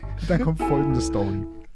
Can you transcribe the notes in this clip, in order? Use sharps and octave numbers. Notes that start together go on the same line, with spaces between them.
G1
E4 A4 G#5
C#2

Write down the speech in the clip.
dann kommt folgende Story.